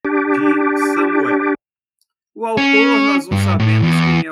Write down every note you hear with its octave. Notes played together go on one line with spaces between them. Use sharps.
D4 G4
C#4
G2
A2
E2